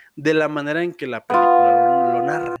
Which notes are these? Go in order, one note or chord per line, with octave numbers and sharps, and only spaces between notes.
B3 F4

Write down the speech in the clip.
de la manera en que la película lo, narra.